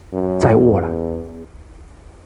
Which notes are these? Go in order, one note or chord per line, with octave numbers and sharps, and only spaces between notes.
F#2
E2